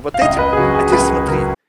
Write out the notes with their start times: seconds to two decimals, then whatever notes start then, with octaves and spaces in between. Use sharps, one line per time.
0.14 F5
0.22 C#2 D#5
0.39 B4
0.53 G#4
0.57 C#3 F#3 F#4
0.75 G#4
0.92 C#2 B4
1.10 B4
1.27 C#3 F#3 A#4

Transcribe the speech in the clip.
вот этим, а теперь смотри,